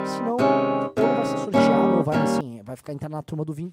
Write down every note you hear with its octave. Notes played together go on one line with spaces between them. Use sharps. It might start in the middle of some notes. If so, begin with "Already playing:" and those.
Already playing: D#3 G3 C4
C3 D#3 G#3 C#4
C3 D#3 G#3 C#4
D#2 D#3 G3 A#3 C#4
D#2 D#3 G3 A#3 C#4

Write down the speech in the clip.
Senão, ou não vai ser sorteado, ou vai, assim, vai ficar entrar na turma do 20,